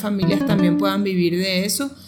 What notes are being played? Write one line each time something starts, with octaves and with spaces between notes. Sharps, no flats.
E3
D4
C#4
E3
D4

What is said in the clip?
familias también puedan vivir de eso,